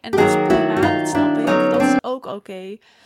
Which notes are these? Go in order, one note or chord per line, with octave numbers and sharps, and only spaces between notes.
G4
D#3 F#3 A#3 F#4 G#4
E4 F#4
F#4
D#4 F4
D4 E4
D3 F#3 B3 C#4 D#4
C#4
C4 D4